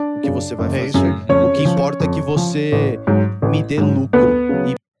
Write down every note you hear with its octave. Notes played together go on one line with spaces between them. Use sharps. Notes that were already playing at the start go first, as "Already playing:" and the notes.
Already playing: D4 D5
F#2 C#3
F#1
F#2 C#3
F2 C#4 C#5
F3
F2
F3
A1
G#2 F#3
A1
G#2 F#3
D2 B3 B4
C#3 F#3